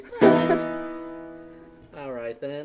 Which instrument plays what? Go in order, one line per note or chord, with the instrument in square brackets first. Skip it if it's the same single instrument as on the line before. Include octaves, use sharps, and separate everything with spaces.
[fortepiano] E3 B3 D#4 E4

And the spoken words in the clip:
But. Alright then.